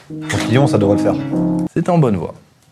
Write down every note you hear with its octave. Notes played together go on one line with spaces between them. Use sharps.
D#3
G#3 C4 D#4
D#3
G#3 C4 D#4
C#3
F3 C4 D#4